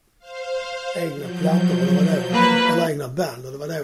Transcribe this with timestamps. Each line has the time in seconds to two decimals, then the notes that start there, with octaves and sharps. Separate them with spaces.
0.19 C5 F5
1.13 F3 F#3 G6
2.32 A#3 B4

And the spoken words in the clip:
egna plattor och det var då de kom, eller egna band och det var då